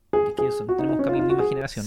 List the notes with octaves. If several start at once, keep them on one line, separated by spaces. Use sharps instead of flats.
G#4
G#4
F#4
D#4
D#4
C#4
F4
D#4
F4
F#4
G#4